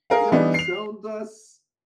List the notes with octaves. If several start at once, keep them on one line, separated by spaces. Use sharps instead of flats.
G#4 A#4 F5
E3 G3 B3 D4 D#4
C7 F7